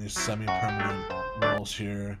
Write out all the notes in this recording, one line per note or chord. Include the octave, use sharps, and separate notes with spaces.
F#3 C4 E4
F#2 F#4
G4
F#3 A3 D4
A4
F#2 C5
D3 F#3 A3 D4 D5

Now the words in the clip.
these semi permanent roles here.